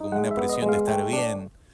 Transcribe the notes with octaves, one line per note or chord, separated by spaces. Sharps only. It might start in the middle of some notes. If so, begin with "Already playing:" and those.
Already playing: D#4
G#3 F#5
E5
B3
D#5
G#3
F5
A3 G5
D4